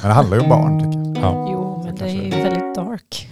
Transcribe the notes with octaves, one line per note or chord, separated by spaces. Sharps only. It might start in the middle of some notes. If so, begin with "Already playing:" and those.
D#3
B3
C#4 F#4 A#4 F#5